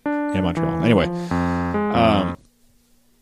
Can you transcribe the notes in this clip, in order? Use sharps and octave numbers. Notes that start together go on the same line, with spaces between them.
D4
E3
F3
F2
G#3
F2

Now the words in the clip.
yeah, Montreal. Anyway, um,